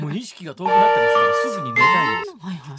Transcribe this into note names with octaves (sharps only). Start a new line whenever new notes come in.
A#4 D5 A5
D6
A4 A#5 C6 C7